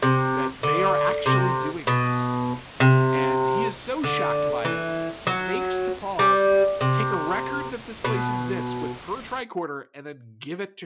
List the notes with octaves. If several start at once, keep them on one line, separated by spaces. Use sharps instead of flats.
C3
D3
C3
B2
C3
D3
E3
F#3
G3
C3
B2